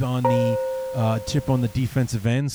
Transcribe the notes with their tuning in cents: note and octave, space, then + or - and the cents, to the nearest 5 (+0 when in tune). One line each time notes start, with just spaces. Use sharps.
C5 +0 A#5 +0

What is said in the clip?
on the uh, chip on the defensive ends